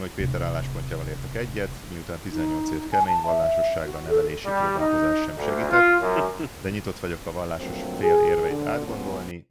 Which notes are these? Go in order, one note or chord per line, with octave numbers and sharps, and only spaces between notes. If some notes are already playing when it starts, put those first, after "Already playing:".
D1 C3
D#4
G#5
A5
E5
F#4
A4
G3
D#4
D2
F4
F#2
D3 F3 F#3 A3 A#3 C4
G#4
D3
G#2 C3 F3 B3 C#4